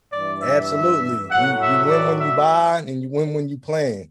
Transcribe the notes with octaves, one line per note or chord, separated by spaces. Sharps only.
G2 E3 D5
E5
E5
A2 F#3 F#5
E5
D5
E5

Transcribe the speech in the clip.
Absolutely. You you win when you buy and you win when you plan.